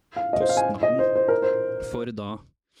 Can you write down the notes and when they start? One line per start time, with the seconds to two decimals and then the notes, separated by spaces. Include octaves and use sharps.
0.16 F5
0.33 D#5
0.41 C5
0.49 F5
0.57 G#5
0.83 D#5
0.99 C5
1.15 C5
1.28 A#4
1.42 C5